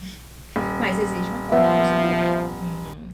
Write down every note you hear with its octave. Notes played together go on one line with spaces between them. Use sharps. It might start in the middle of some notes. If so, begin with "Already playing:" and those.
D#1
F3 B3 E5